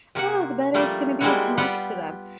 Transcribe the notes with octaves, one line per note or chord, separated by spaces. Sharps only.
C3 A#3 F#4 F#5
F3 G3 A3 A#3
G3 G#3 A#3 C4 E4 F#4
G3 B3 F4 G4 F#5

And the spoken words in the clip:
oh, the better it's going to be to market to them.